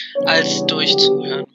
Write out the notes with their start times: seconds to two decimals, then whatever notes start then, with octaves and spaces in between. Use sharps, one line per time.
0.16 C#3 E3 G3 B3 D4 C#5
0.88 D3 F#3 B3 G4